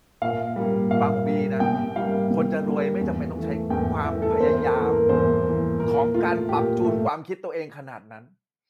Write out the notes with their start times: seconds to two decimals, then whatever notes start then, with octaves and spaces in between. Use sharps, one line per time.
0.22 A#2 F5
0.56 G3 A#3
0.91 A#2 F5
1.26 G3 A#3
1.60 C3 G5
1.96 G3 A#3 F5
2.30 C3
2.66 G3 A#3
3.01 E2
3.36 E3 A3
3.70 E2 G5
4.05 E3 A3 E5
4.22 A4
4.30 A#4
4.40 E2 C5
4.57 A#4
4.75 E3 A#3 A4
4.92 A#4
5.09 E2 C5
5.44 E3 A#3
5.80 A#2 A#4
6.14 A3 F4
6.49 A#2 G4
6.84 A3